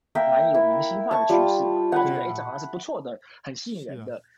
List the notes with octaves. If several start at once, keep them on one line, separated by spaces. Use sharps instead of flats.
A#3 A#4 E5 G5
E4
A5 C#6
G3 F4
F#5 B5